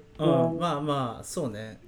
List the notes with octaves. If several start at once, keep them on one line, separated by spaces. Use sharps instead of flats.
E3